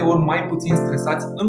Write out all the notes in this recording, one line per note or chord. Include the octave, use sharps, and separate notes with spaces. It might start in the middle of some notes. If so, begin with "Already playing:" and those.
Already playing: C3 F3 A3 D4
C3 F3 A3 D4